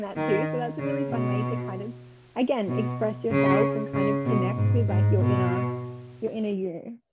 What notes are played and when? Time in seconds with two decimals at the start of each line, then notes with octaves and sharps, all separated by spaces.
0.16 D#3
0.79 C#3
1.10 B2
2.68 B2
3.31 C#3
3.94 C#3
4.26 B2
4.57 G#2
4.89 G#2
5.20 B2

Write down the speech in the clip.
that too. So that's a really fun way to kind of, again, express yourself and kind of connect with like your inner, your inner you.